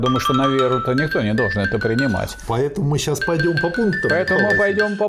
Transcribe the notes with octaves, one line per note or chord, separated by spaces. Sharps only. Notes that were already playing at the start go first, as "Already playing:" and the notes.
D6
E6
D6
E6
D6
E6
E6
G6
G6
A6
G6
F#6
F#6
G6
G6
G6
F#6
A6
G6
A6
G6
A6
G6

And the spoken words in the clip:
думаю, что на веру-то никто не должен это принимать. Поэтому мы сейчас пойдем по пунктам. Поэтому мы пойдем по